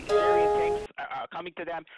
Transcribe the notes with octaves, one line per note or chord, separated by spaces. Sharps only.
G#4 D#5 F5